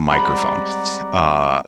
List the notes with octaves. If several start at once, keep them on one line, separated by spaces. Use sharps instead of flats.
G3 G#3 C4 D5 F#5 A#5 B5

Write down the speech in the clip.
microphone. Uh,